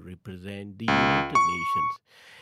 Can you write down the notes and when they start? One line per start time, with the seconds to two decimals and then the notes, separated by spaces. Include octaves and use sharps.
0.88 C#2
1.35 C#6